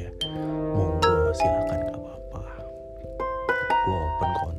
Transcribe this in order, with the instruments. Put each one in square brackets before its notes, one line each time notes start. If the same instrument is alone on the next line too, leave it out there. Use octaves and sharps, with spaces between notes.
[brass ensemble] D#3 [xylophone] G7
[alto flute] A#4 [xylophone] A#5 E6 G#6
[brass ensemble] E3 D4 [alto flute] E5 [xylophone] G#5
[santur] C5
B4
A#5
G5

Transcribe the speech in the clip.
ya monggo silahkan gak apa-apa. Gue open kok